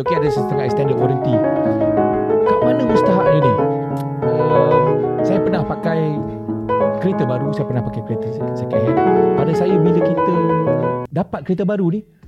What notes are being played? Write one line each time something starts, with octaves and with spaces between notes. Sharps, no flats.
B4
A4
G#4
G#3 F#4
G#4
G#3 G#4
A4
C#3 F#4
D#4
E3 D#4
C#4
D#4
A2 C#4
D#4
G#3 F#4
G#4
A3 A4
A4
B4
B2 D#4
A4
D#3 B4
C#5
B4
B4
D#3 C#5
B4
C#3 A4
C#3
B2 A4
B4
B4
B2 C#5
B4
D#3 G#4
F#4
A3 D#4
A4
G#3
G#3
A2
A2
B4
G#3 C#5
G#3
G#3
G#3
A3
B2
A3 C#5
E4
F#4
F#3 G#4
A4
A3 A4
G#4
D#3 G#4
A4
E3 C#5
B4
A3 B4
B4
B2 C#5
B4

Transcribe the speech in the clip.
Okay, ada setengah extended warranty. Kat mana mustahaknya ni? Um, saya pernah pakai kereta baru saya pernah pakai kereta second hand. Pada saya bila kita dapat kereta baru ni